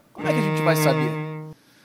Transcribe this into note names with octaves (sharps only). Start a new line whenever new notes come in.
D#3